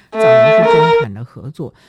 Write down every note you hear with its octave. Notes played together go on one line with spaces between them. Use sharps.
A3
A#4